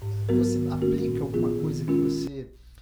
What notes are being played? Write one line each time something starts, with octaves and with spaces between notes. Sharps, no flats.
G#2
F#3 B3 F#4 A#4
D#3
A#3 C#4 F#4 A#4
A#2
F3 B3 F4 G#4
D#3
G#3 C#4 F4 A#4